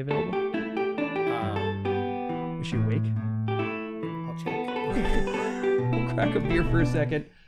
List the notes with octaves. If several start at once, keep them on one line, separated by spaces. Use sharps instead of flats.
A3 A4
G4
A3 E4
G4
E3 D4
G4
E4
G2
A4
B3 G4
E3
A2
A2
G4
A3 E4
E3
B3 A4
B4
A4
G3
A4
B4
B3 A4
G4
B2
E4
A3 D4
G4
E4
B2
D4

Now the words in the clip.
available? Uh, Is she awake? I'll check. Okay. We'll crack a beer for a second.